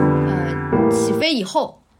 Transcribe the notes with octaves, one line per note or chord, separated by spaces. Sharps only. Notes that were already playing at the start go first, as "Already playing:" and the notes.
Already playing: F2 D3 G3 B3
A2 E3 G3 A#3